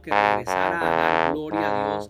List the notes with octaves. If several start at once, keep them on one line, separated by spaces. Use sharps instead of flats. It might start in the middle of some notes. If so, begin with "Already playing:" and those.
G#2
F#2
E2
G#2